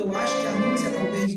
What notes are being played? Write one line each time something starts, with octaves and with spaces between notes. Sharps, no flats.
E3 A3 C#4 C5 D5
C5 D5
B4 C#5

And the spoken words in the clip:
eu acho que a ânsia, talvez,